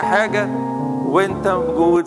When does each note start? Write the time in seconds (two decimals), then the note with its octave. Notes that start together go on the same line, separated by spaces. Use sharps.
0.02 A3 G#5 A#5
0.28 C3
0.53 A#3
0.79 D3
1.04 F3
1.29 D2
1.55 B3
1.80 F3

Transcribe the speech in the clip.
حاجة وأنت موجود